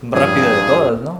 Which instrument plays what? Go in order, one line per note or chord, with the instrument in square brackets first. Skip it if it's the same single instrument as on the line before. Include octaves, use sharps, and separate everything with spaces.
[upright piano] A#1 [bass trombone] G2 [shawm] G#4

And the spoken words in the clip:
rápida de todas, ¿no?